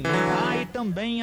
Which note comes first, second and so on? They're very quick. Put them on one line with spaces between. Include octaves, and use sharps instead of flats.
E3 D3 F#3